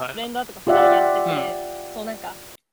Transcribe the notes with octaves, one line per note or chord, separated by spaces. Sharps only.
F4 G4 D5 E5 F#5